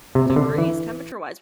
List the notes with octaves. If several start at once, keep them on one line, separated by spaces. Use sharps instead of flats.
C3
C3
D3
E3